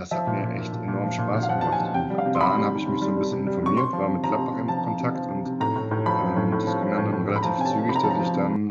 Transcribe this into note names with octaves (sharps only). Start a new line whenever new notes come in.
F3 E5
A#2
A#2
A#2
A#2
A#2
F3
A#2
A#2
F5
F3 F#5
F3 A5
G#5
F3
C3 G5
G3
F5
C3
C6
C3 B5
G3
D#3
C3
G3
G3
C3
G3
C3 C#6
C3 C6
F3
C3
F3 A#5
C3
C3
F3 A5
F3
C3
F3
C3
C3
A2 A#5
A2
A2
F3 B5
F3
A2
A2
F3
F3
A2
A2
A2
B5
F3 A#5
C3 G#5
A5
F3
C3 B5
A#5
F3 A5
A#5
F3
C3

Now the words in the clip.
das hat mir echt enorm Spaß gemacht. Und ab da an habe ich mich so ein bisschen informiert, war mit Gladbach im Kontakt und ähm, das ging dann, dann relativ zügig, dass ich dann,